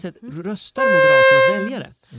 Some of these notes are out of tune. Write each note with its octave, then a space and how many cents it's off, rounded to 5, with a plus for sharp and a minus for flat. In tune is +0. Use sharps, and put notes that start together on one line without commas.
C5 +25